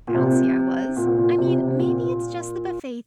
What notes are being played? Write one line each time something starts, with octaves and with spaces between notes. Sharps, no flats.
A#2
C3
A#2
A#2
A#2
C3
C3
A#2